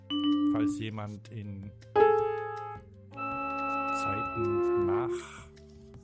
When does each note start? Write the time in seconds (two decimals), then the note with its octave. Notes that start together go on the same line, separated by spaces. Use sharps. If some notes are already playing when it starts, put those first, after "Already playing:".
0.10 D4
0.24 D4
1.96 G#4 A4
3.15 C#4 E6
4.35 F4